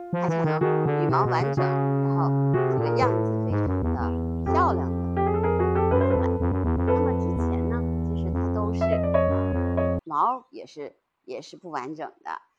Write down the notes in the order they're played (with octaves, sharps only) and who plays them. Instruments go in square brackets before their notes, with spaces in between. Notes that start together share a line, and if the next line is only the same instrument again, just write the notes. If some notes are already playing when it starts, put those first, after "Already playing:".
Already playing: [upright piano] F4
[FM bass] F3
E3
D#3
[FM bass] D#3 [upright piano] F#4 G#4
[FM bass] D3
C3
B2
C#3
[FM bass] C#3 [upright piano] F#4 G#4
[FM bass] C3 [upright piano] F#4 G#4
[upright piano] G4 A4
[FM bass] A#2
[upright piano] G#4 A#4
[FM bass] A2 [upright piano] A4 B4
[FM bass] G#2
F#2
E2
E2
[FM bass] F2 [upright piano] G4 A4
[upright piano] G4
G#4
A4
G#4 A#4
F#4 G#4
G4 A4
[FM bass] F#2 [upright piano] B4
[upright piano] C5
A4 B4
[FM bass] F2
F2
F#2
E2
F2
[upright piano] A4 B4
[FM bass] E2
F2
[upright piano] E5
D#5
D5
C#5 D#5
[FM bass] F#2
F2
[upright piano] C#5 D#5